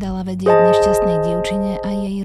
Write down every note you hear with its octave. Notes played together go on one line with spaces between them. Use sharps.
G#4 C5 D#5 A5